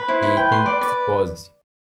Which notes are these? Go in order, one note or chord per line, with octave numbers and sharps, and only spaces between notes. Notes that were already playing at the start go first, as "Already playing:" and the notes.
Already playing: B4
E4 C5
E4
B4 G5
C6
D5
D5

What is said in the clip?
que tem psicose